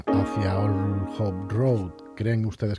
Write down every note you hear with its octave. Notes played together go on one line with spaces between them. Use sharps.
A#3 C#4 D#4 G#4